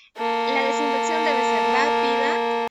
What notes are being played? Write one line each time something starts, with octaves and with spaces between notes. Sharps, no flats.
A#3 A4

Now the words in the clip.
La desinfección debe ser rápida,